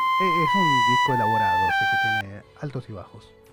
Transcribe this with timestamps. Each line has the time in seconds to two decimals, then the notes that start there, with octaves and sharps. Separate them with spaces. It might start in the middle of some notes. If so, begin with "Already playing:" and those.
Already playing: C6
0.47 B5
1.08 A5
1.69 G5